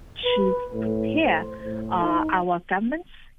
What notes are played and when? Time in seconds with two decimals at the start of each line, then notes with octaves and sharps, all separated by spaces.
0.24 B4
0.73 A2
1.24 C5
1.63 A2
2.01 D#4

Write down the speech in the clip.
to prepare uh, our governments.